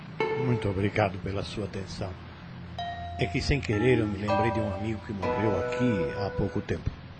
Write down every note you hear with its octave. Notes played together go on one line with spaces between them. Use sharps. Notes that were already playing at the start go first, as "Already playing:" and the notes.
A4
F5
D#4
D5 G5 B5 D6
E1 B2 B3 E4 B4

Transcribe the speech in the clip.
Muito obrigado pela sua atenção. É que sem querer eu me lembrei de um amigo que morreu aqui há pouco tempo.